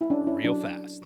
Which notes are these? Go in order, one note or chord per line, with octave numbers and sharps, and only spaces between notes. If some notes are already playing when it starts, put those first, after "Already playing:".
E4
C#4 D4
C#4 E4
F#3 D4